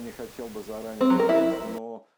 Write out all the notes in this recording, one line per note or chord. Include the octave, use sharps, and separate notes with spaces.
C4
F#3
A#4
E4